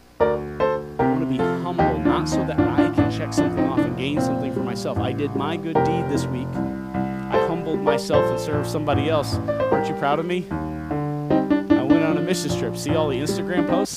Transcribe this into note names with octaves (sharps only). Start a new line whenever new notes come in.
D2 A#4 D5
D2 A4 C5
C3 G4 A#4
F3 F4 A4
D#2 D#4 G4
D4 F4
D#3
C4 D#4
A1 D4 F4
D4 F4
A1 D4
F2 D4
C4 D#4
F1 D4
A#2 C4
G3
A1
G3
F1 G4 A#4
F1
C2
C2
G3 A4 C5
G3
A#4 D5
A#1 A4 C5
A#1
A1
A1
D5
C5
G3 G4 A#4
G3
D#2
D3
G3 C4 D#4
D4
A2 D4
D4
F3
A#1
A#1
G3
D4
C4 D#4